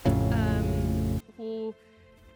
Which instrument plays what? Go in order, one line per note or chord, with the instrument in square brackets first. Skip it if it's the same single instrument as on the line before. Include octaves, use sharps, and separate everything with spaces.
[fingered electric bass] A1 F2 A2 C#3